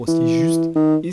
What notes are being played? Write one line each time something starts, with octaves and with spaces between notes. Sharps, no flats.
E3
D#3